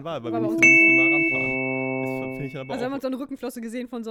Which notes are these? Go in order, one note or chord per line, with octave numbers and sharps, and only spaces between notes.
E4
C#7 E7
C3